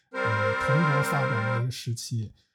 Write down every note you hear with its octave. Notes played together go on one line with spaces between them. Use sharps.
G3 C4 A#4 C5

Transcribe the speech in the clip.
呃，蓬勃发展的一个时期。